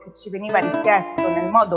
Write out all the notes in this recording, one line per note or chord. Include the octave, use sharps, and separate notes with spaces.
A3
D4
E4
F4
E4